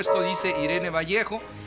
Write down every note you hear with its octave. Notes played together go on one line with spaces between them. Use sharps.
A4 C#5 D#5 A#5 B5 E6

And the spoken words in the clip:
Esto dice Irene Vallejo